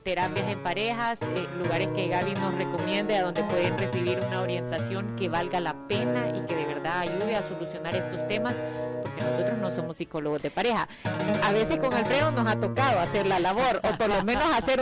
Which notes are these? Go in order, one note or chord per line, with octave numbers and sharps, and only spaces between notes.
D#3 F#3
B2 D#3
C#3
B2 D#3
C#3 F3
B2 D#3
C#3 F3
C#3 F3
D#3 F#3
F3 G#3
D#3 F#3
B2 D#3
B2
B2
B2
B2
A#2
C#3
B2 D#3
C#3 F3
D#3 F#3
F3 G#3
D#3 F#3
B2 D#3
B2 D#3
C#3
B2 D#3
D#3 F#3
F3
D#3 F#3
G#3
D#3 F#3
F3 G#3
D#3 F#3
A#2
A#2
C#3
C#3 F3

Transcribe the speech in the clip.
terapias en parejas, eh, lugares que Gaby nos recomiende, a donde pueden recibir una orientación que valga la pena y que de verdad ayude a solucionar estos temas, porque nosotros no somos psicólogos de pareja a veces con Alfredo nos ha tocado hacer la labor, o por lo menos hacer